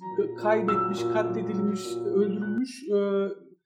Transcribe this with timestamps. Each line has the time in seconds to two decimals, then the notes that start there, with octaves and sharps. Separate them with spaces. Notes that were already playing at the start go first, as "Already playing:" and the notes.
Already playing: F#3 A#5
0.10 A#2
0.39 A#2
0.68 F#3 E6
0.97 A#2
1.26 F#3
1.55 F#3
1.84 A#2
2.13 F#3
2.42 A#2 F#6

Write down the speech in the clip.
kaybetmiş, katledilmiş, öldürülmüş e,